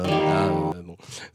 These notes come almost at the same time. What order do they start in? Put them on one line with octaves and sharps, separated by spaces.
D#3 G3 A#3